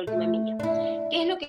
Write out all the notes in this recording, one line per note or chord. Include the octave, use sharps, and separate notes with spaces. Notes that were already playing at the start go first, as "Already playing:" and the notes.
A3
D4 E4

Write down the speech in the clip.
última milla. ¿Qué es lo que